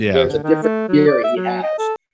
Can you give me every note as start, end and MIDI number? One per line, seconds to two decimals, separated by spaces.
0.28 0.40 50
0.44 0.60 51
0.63 0.84 57
0.88 1.04 54
1.07 1.20 74
1.23 1.32 76
1.37 1.62 54
1.63 1.77 75
1.79 1.94 69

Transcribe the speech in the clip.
Yeah. There's a different theory he has